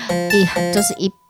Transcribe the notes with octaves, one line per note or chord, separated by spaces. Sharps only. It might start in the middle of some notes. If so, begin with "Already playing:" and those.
F3
A5
F3
F5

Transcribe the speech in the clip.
一就是一